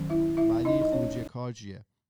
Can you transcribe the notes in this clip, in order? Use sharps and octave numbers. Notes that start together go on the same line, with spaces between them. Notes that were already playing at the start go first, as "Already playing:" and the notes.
Already playing: D#3 F#3 C#4
E4 E5
E4 E5
D#4 D#5
D#5
C#4 C#5